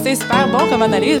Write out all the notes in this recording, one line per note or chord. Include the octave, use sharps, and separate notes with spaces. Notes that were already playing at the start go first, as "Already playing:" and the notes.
Already playing: D#3 A3 D#4 G#4
B4
C#2 B2 F#3 A3 C#5
A4
G#2 E3 A3 C#4 G#4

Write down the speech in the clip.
c'est super bon comme analyse